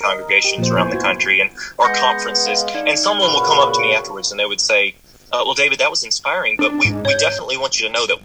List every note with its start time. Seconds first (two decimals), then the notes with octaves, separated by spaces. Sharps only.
0.01 A#4 D#5
0.44 G4
0.58 A#2 F3 A#3 C5
0.76 B3 E4 G#5 C#6 G#6
0.94 F#4
1.83 G#3 B3 G6 A#6 C#7
2.46 F5
2.74 D#4 D5
3.21 A#2 C#3 F#4 B4 B5
6.59 D4
6.85 G#2
7.05 C#5 G6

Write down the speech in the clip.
congregations around the country and or conferences, and someone will come up to me afterwards and they would say, uh, well, David, that was inspiring, but we, we definitely want you to know that